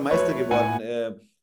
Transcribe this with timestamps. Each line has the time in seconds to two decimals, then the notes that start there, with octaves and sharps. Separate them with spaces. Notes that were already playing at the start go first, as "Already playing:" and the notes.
0.11 F#3 A3 B4 C#5
0.51 A2 F#5 G#5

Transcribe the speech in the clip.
Meister geworden, äh,